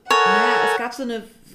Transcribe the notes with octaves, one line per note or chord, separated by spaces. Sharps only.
A4 A#4 C#5 F#5 G#5